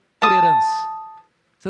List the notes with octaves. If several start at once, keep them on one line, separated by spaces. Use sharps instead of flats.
A5 D#6